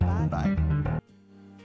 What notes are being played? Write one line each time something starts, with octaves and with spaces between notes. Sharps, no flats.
F2
D#3
D2
G3
D#2
D3
D#1